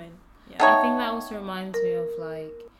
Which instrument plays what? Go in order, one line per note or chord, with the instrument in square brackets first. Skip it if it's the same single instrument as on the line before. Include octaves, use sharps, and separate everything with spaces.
[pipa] B3 D#4 C#5 [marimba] E5 G5 A5
[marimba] A#4